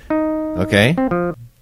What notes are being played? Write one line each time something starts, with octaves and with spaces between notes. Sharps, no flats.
D#4
C4
F3